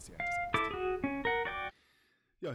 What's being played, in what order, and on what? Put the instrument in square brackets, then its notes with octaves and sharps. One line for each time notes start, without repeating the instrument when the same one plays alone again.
[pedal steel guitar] F5
E4 A4 D6
F#4 G#4
C#4
A#4 F#5
F#4 D5 G5 D6